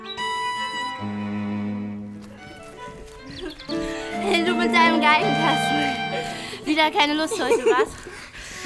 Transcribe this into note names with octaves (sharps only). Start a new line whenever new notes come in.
B5
G#2
D4 E4 A4
G#3 F5
A#3 A4 A#4 E5
D4 C5 B5
D#3 A3 G#4 G5 B5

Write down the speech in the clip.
Mit deinem Geigenkasten. Wieder keine Lust heute, was?